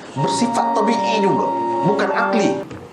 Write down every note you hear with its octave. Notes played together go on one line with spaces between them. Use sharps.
C#4 A#5
A#3
C#4
G3
C#4
C#4
A#2
C#4
G3
G3 A5
C#4 G5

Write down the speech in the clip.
bersifat tabi'i juga. Bukan akli.